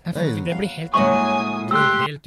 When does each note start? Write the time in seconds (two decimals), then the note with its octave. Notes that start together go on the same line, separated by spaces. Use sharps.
0.15 F#3 B3
0.52 F5
0.94 A2 F#3 G#3 A#3 D4 G#5 C#6 D#6
1.71 C#3 A3 G4 C6 E6 F#6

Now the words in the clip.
nei, for Nei. det blir helt Helt